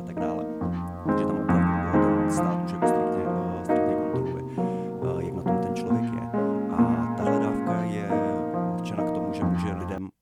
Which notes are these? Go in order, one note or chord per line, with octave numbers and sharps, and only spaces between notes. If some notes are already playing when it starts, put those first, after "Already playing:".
Already playing: F3 A#3
A#3 D#4
F2
D#3 G#3 C4
F2
D#3 G#3 C4
F3
A#3 D#4 F#4
F3
A#3 D#4 F#4
C3
F#3 A#3
C3
F#3 A#3
A#2
G#3 C#4
A#2
G#3
C#4
F3
A#3 D#4
F3
A#3 D#4
F2